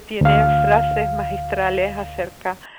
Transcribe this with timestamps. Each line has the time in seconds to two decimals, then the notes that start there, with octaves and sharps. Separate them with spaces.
0.21 D2 F5